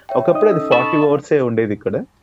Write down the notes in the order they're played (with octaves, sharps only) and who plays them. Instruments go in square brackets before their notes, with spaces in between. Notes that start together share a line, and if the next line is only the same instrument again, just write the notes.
[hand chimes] C#5 E5 G5
[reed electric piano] D#4 D#5 D#6
[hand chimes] C#4 A4 E6
[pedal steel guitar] A5 B5 C#6 [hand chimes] A6
[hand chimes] F5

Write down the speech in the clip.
ఒకప్పుడు అది ఫార్టీ ఓవర్సే ఉండేది ఇక్కడ.